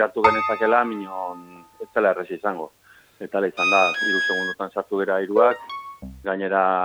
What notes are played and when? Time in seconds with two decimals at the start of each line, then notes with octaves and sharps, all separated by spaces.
0.24 A5 D#6 C7 C#7
3.59 D#6
3.97 G#6
5.36 B4
5.51 A#5
5.69 C#6
6.02 C2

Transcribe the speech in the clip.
hartu genezakela, minon ez zela erresi izango. Eta izan da, hiru segundotan sartu gera hiruak, gainera